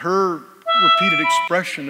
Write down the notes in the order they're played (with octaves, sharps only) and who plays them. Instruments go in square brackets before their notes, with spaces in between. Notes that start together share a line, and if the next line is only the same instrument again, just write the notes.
[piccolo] E5
D7
B5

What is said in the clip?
her repeated expression